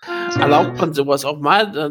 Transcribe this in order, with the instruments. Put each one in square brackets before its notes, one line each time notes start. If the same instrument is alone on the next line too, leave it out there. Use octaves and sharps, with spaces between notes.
[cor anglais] F4
[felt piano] B2 A#6 [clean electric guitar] D4 E4 C#5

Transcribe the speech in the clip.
erlaubt man sowas auch mal.